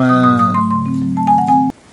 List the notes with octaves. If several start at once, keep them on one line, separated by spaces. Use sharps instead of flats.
F#3 D#6
G#2 D#6
F#3 D#6
A3 C6
C#3 C6
C4
F#3
A3 A5
G#5
D#3
F#5
C4 G#5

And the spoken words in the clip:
är